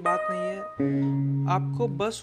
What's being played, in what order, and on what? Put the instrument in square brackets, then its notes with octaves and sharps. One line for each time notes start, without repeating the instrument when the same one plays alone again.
[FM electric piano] D#5
C#3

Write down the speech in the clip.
बात नहीं है। आपको बस